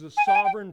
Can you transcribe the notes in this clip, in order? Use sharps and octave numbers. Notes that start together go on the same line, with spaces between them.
G#5
G5
G#5
G5